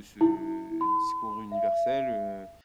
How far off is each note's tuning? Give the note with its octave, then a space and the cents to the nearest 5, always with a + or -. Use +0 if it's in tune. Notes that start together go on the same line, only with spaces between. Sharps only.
E4 -10
B5 +45
E5 +40